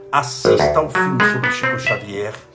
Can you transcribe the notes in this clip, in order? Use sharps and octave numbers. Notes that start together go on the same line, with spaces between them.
G#1
D2
F#3
G#3
B3
C4
E5